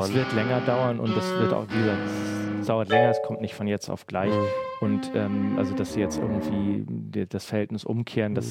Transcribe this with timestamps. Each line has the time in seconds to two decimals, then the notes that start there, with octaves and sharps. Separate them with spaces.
0.11 C3 G#3
1.07 F#3
1.70 G#2 B3
2.90 A4 C#5 D5 F#5 G#5
4.26 C5
4.83 C4
5.89 D#2